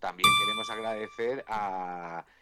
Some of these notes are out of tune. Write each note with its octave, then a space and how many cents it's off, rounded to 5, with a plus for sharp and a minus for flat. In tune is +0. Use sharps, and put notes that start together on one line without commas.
D6 +0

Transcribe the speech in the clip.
También queremos agradecer a